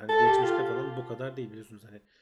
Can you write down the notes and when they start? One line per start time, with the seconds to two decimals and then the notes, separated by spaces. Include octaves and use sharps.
0.09 A4
0.26 G4
0.43 F4